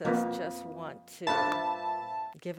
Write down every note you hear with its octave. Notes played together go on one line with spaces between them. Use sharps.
F2 F3 A#3 B3
G2 A#2 C5 E5 A5 B5